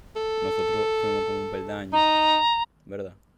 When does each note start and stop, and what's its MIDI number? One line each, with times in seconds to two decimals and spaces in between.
0.16 1.77 69
1.93 2.39 63
1.93 2.63 82